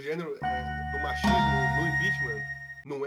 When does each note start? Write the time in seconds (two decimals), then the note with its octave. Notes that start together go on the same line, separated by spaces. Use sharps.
0.42 D2 F#5 F#6 A#6
1.24 C#2 G#3 F5 A#5